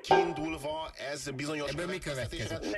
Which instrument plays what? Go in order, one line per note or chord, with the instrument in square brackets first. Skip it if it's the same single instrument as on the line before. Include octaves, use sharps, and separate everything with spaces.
[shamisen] G4 G5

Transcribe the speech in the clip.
kiindulva ez bizonyos Ebből mi következik?